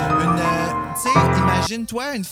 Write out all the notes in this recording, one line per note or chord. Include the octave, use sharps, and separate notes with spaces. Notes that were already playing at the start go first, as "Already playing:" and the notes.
Already playing: F1 D#2 D#3
D#6
D6
C6
C6
F1 F2 C3 D6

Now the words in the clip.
une. euh, tu sais, imagine-toi